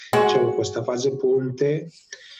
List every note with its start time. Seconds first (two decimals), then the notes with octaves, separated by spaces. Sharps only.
0.13 G#3 F#4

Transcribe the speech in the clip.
diciamo questa fase ponte